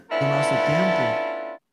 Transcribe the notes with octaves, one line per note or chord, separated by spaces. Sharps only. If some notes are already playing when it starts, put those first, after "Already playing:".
B3 C#4 D4 E4 F4 A4